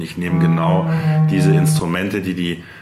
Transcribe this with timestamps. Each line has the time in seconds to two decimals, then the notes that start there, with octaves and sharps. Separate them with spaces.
0.28 E3
1.01 D#3
1.36 D#3